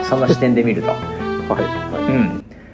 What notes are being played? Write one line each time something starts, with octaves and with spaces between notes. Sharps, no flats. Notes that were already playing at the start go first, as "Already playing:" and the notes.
Already playing: F#4
A3
B2
D4
B2
B2 A4
E2
A3 G4
E2
B2 E4
E2
A3 D4
E2